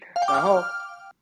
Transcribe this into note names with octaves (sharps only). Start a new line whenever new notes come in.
F5
G5
D6
F6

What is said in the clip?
然后